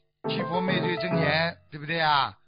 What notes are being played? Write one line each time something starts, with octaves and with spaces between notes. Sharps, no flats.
C3 D#3 A3 A4
C5
A4
C3 D#3 A3 C#5
A4
E5
F#2 C#3 E3 E5
D#5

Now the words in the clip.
七佛灭罪真言，对不对啊？